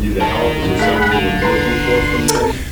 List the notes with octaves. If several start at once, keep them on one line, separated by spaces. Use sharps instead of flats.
D#3 A#4 A5
A1 F#3
A3 G#4 F5 F#5 B5
D3
B4 A#5 C6
A4 A#4